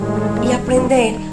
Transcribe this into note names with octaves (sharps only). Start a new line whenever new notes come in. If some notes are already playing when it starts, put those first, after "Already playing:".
Already playing: A2 G#3
A4
F#2 D3 F3 G#4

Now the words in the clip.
y aprender